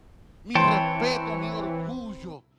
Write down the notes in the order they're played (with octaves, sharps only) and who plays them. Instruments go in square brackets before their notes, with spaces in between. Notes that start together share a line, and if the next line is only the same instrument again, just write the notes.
[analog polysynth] E3 [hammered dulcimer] C4 C5 B5 [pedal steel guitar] C#5 G5 A5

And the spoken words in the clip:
mi respeto, mi orgullo.